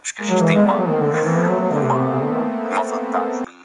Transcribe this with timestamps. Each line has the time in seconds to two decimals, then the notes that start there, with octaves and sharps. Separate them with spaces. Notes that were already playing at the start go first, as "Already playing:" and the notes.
0.18 G#3 A#3
0.30 F#3
0.41 E3
0.53 G#3 A3 B3
0.65 G3
0.77 F#3
0.89 D#3 A#3 C4
1.00 D3
1.12 D#3
1.24 E3 A3 B3
1.36 F3
1.48 F#3
1.60 F#3
1.72 D3
1.83 C3
1.95 C3
2.13 C3
2.22 D3
2.31 D#3